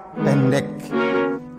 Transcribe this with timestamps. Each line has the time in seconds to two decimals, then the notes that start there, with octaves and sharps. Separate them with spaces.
0.17 D#3 G#3 B3
0.91 A#3 C#4 F#4 A#4